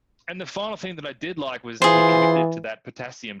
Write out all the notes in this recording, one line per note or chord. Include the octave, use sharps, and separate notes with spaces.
E3 F4 G#4 C5